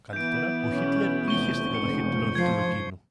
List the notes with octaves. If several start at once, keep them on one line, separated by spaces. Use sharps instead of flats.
E3 B3 G6 D7
B1 C#4
F1 C#6 G6 G7
C#2 C#7
F3 G#6 C7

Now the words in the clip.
καλύτερα, ο Χίτλερ είχε στην κατοχή του λόγχη του Λογκίνου.